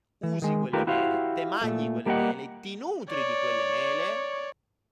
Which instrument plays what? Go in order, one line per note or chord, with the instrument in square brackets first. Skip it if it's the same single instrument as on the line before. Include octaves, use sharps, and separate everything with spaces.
[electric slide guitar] E3
D#3 G#3
D#3 A3 F4 G4 A#4 B4
E4 F#4 G4 C5 F5
A#2 A3
G3 A#3 G4 G#4 D#5 F#5
[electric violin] C#5 D5